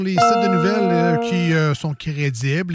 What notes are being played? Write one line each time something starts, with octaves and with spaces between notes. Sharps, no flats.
A#3 F5 E6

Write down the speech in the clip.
les sites de nouvelles euh, qui euh, sont crédibles